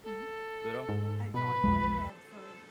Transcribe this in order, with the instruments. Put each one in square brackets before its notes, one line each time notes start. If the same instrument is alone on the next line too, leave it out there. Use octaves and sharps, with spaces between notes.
[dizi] A4
[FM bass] G#2
[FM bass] B2 [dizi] B4
[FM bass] B1 [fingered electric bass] F2 G#3